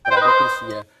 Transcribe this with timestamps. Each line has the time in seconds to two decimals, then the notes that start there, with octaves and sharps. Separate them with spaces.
0.05 G5
0.11 C5
0.16 B4
0.22 D#5
0.27 C5